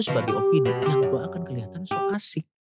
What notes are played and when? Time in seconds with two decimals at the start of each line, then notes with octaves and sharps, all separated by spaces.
0.07 B2 F3
0.28 G4
0.65 B2 G3
0.82 C3 G4
1.03 F#2
1.91 G4